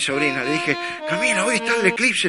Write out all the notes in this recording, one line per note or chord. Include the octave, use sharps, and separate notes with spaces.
F4
F4
F4
D#4
A#3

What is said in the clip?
sobrina. Le dije, Camila, hoy está el eclipse,